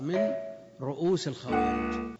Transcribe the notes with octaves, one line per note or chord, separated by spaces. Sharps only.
C#5 E5
C#2 D3 A#3 F#5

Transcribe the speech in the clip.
من رؤوس الخوارج.